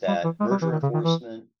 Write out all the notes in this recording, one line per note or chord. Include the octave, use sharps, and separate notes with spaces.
G3
E3
G#3
G3
E3
D#3
C#3
D#3
E3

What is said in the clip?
that merger enforcement